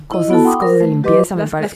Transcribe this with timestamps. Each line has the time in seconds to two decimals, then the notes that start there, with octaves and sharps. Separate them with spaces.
0.11 E4 D#5
0.30 B3 E4 F#4 A4 A5
0.44 F#5 G5 B5 C6 D6 D#6
0.62 A#4 C5
0.80 A3
1.03 F#3 G4 B4 D#5 C6 D6